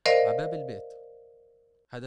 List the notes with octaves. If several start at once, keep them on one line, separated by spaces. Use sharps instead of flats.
A#4 C5 D5 D#5 F5